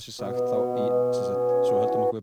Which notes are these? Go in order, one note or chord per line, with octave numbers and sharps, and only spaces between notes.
B2
B2
B2
G#3
B2
B2
C#4
C#4
F#4
E3